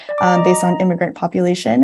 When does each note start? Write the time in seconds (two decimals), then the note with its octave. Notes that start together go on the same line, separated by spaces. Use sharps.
0.09 D5
0.18 D6
0.27 A#5
0.37 D#5
0.46 A#5